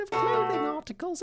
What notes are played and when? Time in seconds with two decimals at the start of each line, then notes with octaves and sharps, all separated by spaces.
0.12 B2 F#4 A4
0.33 A3
0.53 A3